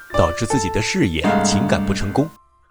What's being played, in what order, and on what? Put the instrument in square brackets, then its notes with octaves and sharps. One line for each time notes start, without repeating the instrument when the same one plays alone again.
[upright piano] D5
A4
[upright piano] C2 G#3 A3 [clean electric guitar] G2 F5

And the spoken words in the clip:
导致自己的事业、情感不成功。